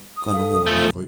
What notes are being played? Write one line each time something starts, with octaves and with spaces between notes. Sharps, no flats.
D#6
A4 F5
F3 A3 A6